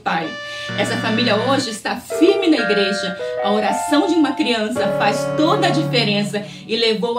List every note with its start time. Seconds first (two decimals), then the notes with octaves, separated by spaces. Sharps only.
0.22 D5
0.69 A#2 F#3
2.10 G4 A4 A#4 E5
2.57 D5 F5 F6 G6 G#6 A#6
3.19 B4 D#5
3.37 D#5 F#5
3.67 F5 A5
4.76 D3 F#3 C#4 G#4 D5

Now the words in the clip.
pai. Essa família hoje está firme na igreja. A oração de uma criança faz toda a diferença e levou